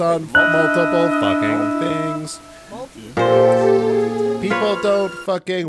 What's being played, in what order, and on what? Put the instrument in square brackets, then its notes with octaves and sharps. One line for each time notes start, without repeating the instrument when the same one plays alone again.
[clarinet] D4 [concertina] E4 [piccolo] D#5 [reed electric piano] F#6
[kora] A#2 C5 [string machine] G4 A4
[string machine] G#4
[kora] F4 B4 C#5 [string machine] F6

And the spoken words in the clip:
on multi- multiple fucking multi- things? Multi what? Mm. Multitask. People don't fucking